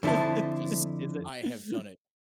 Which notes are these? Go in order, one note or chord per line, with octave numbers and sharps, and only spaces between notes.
F2 D3 E4 C5 A5